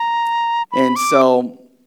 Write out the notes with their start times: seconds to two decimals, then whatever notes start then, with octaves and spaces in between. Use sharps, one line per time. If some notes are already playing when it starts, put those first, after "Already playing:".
Already playing: A#5
0.72 B5
0.96 D6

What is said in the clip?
And so